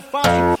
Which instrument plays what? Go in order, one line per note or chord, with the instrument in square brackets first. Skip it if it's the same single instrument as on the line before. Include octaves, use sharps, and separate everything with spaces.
[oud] F2